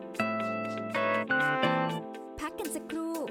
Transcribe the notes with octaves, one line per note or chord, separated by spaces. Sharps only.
A2 E5
D#4 B4 C#5 E5
D3 C4 F#6
A#2 E3 D5 A5